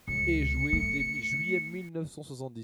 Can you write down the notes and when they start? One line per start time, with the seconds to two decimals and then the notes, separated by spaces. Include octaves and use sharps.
0.08 C#2 C#7
0.73 A3